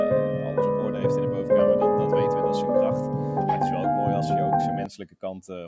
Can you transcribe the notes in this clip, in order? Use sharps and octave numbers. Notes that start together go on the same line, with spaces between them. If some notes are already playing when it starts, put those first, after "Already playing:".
Already playing: G#3 B3 D5 D#5
D3 C5
D3
G#3 B4
B3
D3 B4
D3
G#3 C5
D5
C5
B3
G#4
D3
B4
D3
G#3 B4
B3 D5
C5
D3
D3
G3 G5
G#5
B3 G5
D#4 F5
D#3
G3 F5
B3 G5